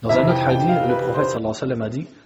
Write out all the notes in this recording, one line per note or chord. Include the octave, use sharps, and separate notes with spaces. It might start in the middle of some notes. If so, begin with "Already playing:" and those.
F2 C3 E3 E5
G5
G5
F5
B4
C5